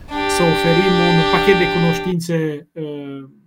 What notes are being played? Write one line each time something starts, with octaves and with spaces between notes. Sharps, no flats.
D4 G4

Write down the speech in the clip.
să oferim un pachet de cunoștințe uh,